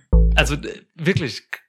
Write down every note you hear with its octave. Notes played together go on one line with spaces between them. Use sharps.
A1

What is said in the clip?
also äh, wirklich